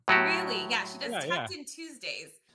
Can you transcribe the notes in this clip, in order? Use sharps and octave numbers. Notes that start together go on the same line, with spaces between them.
A2 F#3 F#4 G4